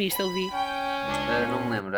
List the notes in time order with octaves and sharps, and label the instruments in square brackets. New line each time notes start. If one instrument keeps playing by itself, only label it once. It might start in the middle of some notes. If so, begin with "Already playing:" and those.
[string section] B5
[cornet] C#4 [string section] G5
[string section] C#2 D4
A#2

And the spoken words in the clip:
Insta, Levi? Ah, não me lembro,